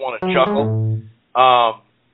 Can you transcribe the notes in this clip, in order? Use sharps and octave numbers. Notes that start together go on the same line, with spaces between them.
F#3
F3
G#3
A2